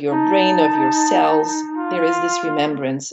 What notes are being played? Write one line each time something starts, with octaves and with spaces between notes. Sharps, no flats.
D#4 A5
F4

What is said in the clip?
your brain of your cells there is this remembrance